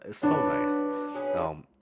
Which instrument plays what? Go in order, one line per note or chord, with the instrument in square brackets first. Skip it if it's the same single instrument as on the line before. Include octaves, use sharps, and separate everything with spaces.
[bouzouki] F#3 B3 F#4 B4 [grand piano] D4
[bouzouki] F#3 C#4 G#4 B4